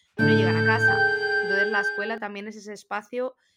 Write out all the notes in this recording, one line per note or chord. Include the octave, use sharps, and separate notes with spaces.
A2 D3 A4 G6
G#4 G5